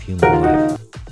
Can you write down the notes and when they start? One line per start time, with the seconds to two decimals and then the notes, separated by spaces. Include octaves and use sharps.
0.22 D#2 C#3 F3 F#4 A#4
0.33 F4
0.43 D#4 F#4
0.54 D#4